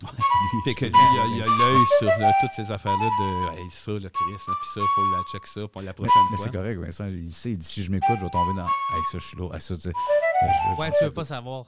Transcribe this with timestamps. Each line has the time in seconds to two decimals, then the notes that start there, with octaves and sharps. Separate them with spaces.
0.21 C#6
0.30 B5
0.94 B5
1.47 D6
1.59 C#6
1.74 C#6
1.91 D5
2.07 E5
2.23 G5
2.87 B5
2.99 A5
3.11 B5
4.15 C#6
4.48 D6
4.80 C#6
6.08 B5
8.02 G5
8.34 B5
8.67 C#6
9.95 B5
10.08 D5
10.21 E5
10.33 F#5
10.47 G5
10.59 A5
10.92 D5